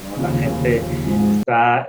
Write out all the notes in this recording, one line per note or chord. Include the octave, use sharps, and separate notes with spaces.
D#2 C#3 F3
D#2 C#3 F3
D#2 C#3 F3
G#2 F3 G#3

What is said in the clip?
¿no? La gente está